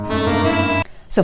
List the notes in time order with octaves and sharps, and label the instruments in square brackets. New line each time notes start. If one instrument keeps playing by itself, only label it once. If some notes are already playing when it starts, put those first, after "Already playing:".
Already playing: [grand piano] G#2
[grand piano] F#2 [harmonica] A3
[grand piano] G2 [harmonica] A#3
[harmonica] E4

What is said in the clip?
So,